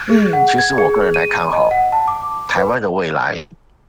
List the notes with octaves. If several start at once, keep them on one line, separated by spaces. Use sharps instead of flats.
G#4
F#5
G#6
G#4
D#7
D#5
F#5
A5
D6
B4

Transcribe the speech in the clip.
嗯。其实我个人来看哈，台湾的未来